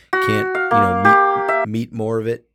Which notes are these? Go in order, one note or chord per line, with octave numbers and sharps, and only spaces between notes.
F#4
F5
A#3
G4
E5